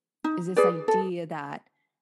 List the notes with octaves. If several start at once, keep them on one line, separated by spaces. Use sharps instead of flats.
D#4
G#4 B4 D5
A4